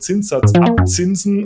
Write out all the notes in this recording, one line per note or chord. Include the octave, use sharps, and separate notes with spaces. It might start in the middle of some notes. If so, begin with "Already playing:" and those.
G#2
F3
A#3
F#2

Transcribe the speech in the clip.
Zinssatz abzinsen.